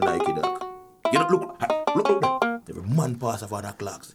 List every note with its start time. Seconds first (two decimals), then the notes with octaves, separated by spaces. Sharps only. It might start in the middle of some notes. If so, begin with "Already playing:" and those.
0.02 G4
0.07 F#4
0.20 G#4
0.26 G4
0.43 F#4
0.61 F#4
1.05 E4
1.16 F4
1.70 D#4
1.87 D4
2.05 C#4
2.23 C4
2.42 A#3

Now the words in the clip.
Nike, dog. You know, look, look, look there. Every man pass of the clocks.